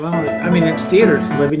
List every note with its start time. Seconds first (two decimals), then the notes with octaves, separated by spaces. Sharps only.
0.12 A2 A3 E5
0.27 E5
0.42 D3 A3
0.52 B4
0.61 E5
0.71 B2 A3 D5
1.01 A2 F#3 A3
1.31 D3 A3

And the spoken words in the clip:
Well, I mean, it's theater. It's living.